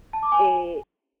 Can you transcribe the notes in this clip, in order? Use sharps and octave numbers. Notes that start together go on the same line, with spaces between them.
A5
D6
G#5